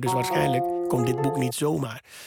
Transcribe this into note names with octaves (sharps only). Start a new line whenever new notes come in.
F#3
F3
G#4
A4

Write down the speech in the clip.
Dus waarschijnlijk komt dit boek niet zomaar.